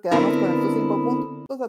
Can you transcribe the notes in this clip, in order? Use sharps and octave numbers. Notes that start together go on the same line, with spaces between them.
D3 B3 C4 E4 A4 A#4